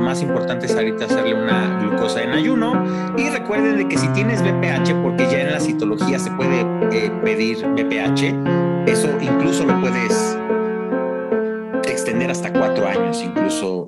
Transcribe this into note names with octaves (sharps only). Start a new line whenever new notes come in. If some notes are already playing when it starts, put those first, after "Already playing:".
Already playing: F3
C4
A3
C4
F#3
C4
D#3
F#3
A#3
C#4
C3
F3
F3
C4
D#3
F#3
F3
A3
A3
C#4
C#3
F3
A3
C#4
F#3
A3
A3
C4
A3
C4
F3
C4
A#3
D#4